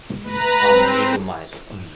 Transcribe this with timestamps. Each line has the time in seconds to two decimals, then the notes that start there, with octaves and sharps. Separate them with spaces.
0.23 B4 A#5
0.69 C4